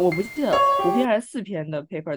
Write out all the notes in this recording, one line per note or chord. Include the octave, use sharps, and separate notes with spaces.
C7
C#5
G4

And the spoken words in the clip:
我不记得了。五篇还是四篇的 paper？